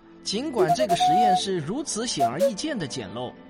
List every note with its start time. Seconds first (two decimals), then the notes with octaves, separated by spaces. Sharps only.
0.58 F#4
0.68 F5
0.79 D#5
0.89 F5
0.99 F#5
2.20 F5
2.40 C#5